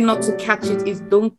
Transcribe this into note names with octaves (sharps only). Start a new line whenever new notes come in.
C3 F#3 A3 D5
A2 G3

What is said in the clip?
not to catch it is don't